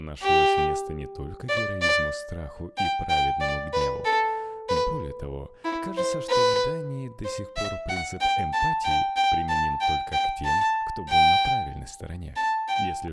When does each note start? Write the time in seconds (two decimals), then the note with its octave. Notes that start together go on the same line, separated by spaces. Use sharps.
0.22 G4
1.49 D5
1.81 D5
2.77 G5
3.09 G5
3.41 D5
3.73 B4
4.05 A4
4.69 B4
5.65 E4
5.97 C5
6.29 B4
7.24 C5
7.56 E5
7.89 F#5
8.21 G5
8.53 A5
8.84 G5
9.16 G5
9.49 A5
9.81 G5
10.12 G5
10.45 A5
11.09 G5
12.36 A5
12.68 G5